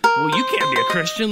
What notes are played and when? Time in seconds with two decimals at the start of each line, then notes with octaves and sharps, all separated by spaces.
0.04 A#4
0.32 C5
0.61 C5
0.76 C5
0.90 D#5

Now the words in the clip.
well, you can't be a Christian.